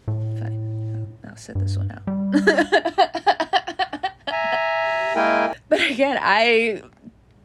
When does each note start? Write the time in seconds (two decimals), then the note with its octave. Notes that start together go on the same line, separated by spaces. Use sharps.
0.08 A2
1.55 G2
2.07 G3
4.32 E5 G#5 A#5
5.15 G#3 A#3 E4 A#4 G5 G#5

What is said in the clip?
Fine, I'll sit this one out. but again, I